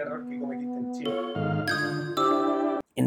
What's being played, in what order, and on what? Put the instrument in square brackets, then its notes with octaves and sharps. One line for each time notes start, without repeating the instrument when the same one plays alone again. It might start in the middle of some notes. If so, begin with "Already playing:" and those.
[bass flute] B3
[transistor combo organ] F4 C#5 [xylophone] A4
[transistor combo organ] G#2 D#3 F5
[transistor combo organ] D3 [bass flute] F4 [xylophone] D#6 G6 G#6
[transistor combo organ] D4 E4 G4 [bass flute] C5 [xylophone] D6 E6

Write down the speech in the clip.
errores que cometiste en China? En